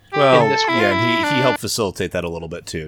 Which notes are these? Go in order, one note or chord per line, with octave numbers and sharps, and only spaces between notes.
G4
A4
E4
F4
E4
D4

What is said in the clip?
Well, in this yeah, and he he helped facilitate that a little bit too.